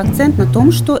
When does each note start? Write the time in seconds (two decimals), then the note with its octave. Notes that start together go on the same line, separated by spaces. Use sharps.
0.04 F#2 D#3 A3
0.39 B2
0.59 A#2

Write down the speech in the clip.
акцент на том, что